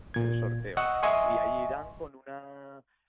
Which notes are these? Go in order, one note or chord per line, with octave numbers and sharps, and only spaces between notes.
A#2 G#6
D#5 F#5 C#6 E6
D#5 E5 G#5 C6 C#6